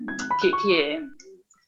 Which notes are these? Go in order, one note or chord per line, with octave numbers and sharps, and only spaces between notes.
G#6
F#6
B5
F#6
C#6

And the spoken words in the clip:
qui, est